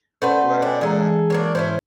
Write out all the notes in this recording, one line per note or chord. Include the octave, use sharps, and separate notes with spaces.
A3 C#4 B4 C5 D5 F#5
D4 C#5 G5 G#5
E3 G#3 G#4 A4 A#5
F#3 A#3 D4
G#2 C#4 E4 C5